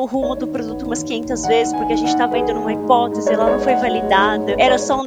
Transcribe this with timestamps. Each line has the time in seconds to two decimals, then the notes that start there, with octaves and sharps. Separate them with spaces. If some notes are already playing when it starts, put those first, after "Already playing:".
0.22 D#2 C#5
0.38 D#3
0.52 B3
0.68 B3
0.83 D#2
0.98 D#2
1.14 D#2
1.29 D#2
1.43 D#2 F#5
1.59 D#3
1.73 B3 G#5
1.90 D#3
2.04 D#2 F#5
2.20 D#2
2.31 B4
2.35 B3 G#4
2.50 B3
2.65 G#2
2.80 G#2
2.95 G#2
3.11 G#2
3.26 G#3 C#5
3.42 G#2
3.47 C#5
3.56 B3
3.66 G#2 F#5
3.86 B3 F#4
4.02 G#3
4.17 G#2
4.33 G#2
4.47 B3 B4
4.63 G#2 C#5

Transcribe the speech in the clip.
o rumo do produto umas 500 vezes porque a gente estava indo numa hipótese, ela não foi validada, era só um